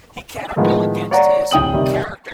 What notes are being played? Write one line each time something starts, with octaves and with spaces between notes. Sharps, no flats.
A2 D#3 F3 G#3 B3
C#5 D5 F#5 A#5
D1 G5 D#6 F#7
C3 D#3 G3